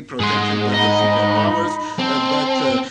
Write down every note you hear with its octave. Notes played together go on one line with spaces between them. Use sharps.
G#2 G#4 C6
D#4 D#5 B5
C4 A5 C6